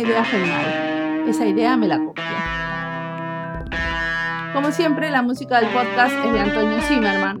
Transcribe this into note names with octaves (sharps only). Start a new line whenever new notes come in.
A#2
C3
D3
D#3
E3
E3
G#3
G3
C#4
D4
D#4
D4
D4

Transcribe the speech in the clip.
idea genial. Esa idea me la copio. Como siempre, la música del podcast es de Antonio Zimmerman,